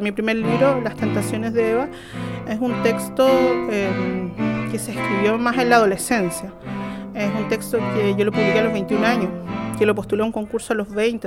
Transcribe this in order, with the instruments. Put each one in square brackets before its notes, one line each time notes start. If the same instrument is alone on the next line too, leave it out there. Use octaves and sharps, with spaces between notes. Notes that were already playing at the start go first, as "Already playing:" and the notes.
[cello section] D3 F3 B3 F4
A2 E3 G3 D4 F4
F3 C4 F4
A2 F3 B3
C3 G3 C4 E4
C3 F3 B3 F4
A2 G3 B3
B2 A3 D4
B2 A3 C4 E4
E3 B3 F4
F3 C4 E4
C3 G3 B3
D3 G3 C4
B2 G3 B3
E3 B3 E4
F3 A3 C4
A2 G3 C4 E4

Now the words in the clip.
Mi primer libro, Las Tentaciones de Eva, es un texto em, que se escribió más en la adolescencia. Es un texto que yo lo publiqué a los 21 años que lo postulé a un concurso a los 20.